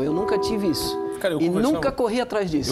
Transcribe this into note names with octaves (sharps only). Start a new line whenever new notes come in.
B3 E4 G4
B3 E4 G4